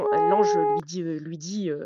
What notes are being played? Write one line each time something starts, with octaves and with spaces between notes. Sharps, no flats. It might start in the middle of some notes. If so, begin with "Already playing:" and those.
G#4